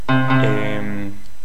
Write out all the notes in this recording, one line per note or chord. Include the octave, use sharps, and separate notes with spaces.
C3
C3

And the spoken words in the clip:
em,